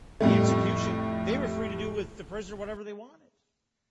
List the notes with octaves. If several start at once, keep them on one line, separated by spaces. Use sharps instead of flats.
F2 A2 G3 A3